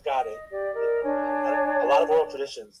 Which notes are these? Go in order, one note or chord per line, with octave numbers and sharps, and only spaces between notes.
D#5
G4 D5
A#4 D#5
D4 C#5 G#5